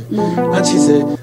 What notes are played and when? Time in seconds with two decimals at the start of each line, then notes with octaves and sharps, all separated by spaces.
0.18 F3 G#3
0.37 B3
0.47 F3
0.57 D4
0.76 D3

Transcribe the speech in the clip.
嗯，那其实。